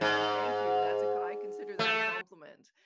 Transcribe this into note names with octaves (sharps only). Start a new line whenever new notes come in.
G#2
A3